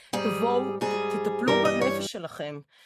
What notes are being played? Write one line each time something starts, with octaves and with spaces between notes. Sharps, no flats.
G#2 G3 G#4
G#2 G3 G#4
G2 E3 G3 A#4
D#5
C#5